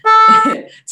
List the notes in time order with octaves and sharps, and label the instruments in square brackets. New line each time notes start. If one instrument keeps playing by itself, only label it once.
[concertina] A4